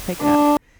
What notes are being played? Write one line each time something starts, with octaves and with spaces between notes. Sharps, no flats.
D4